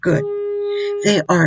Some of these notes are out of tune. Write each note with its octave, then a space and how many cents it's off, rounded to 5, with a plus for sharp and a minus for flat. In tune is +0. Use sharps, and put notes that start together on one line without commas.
G#4 -30